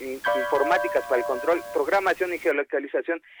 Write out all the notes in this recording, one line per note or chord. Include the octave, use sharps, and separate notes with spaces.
D5 F5 B5 C#6 G6 G#6